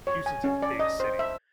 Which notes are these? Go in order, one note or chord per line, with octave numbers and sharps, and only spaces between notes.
C#5
G#5
C#4
D5
D#5
C5
E5